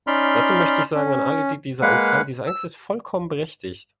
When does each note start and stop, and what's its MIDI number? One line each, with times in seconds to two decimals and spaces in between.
0.07 0.83 61
0.07 0.83 63
0.07 0.83 74
0.07 0.83 83
0.07 0.83 84
0.07 0.83 89
0.95 1.52 61
1.82 2.21 56
1.82 2.21 58
1.82 2.21 71
1.82 2.21 77
1.82 2.21 78
2.47 2.63 88